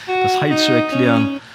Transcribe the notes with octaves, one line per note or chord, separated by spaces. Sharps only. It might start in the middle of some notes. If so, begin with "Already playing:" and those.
F#4
D#4
C#4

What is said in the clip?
das Heil zu erklären.